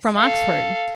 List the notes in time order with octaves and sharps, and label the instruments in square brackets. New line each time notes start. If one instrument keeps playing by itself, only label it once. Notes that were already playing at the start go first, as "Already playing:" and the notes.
[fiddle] A4 F5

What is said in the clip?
from Oxford.